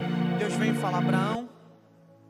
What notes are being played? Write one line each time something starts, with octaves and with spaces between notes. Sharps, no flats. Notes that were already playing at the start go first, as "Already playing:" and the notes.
Already playing: D3 F3 A#3 F#5
F#5